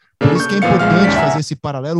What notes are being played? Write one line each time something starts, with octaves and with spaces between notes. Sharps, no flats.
C#3 A#3 D4 A4
C#6 G6
A#2 F3 B3 F5 C#7
A#1 G#3 F5 F6
D#2 C#4 D5 B6
E5 F#5 G#5 A#5 E6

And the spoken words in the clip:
Por isso que é importante fazer esse paralelo.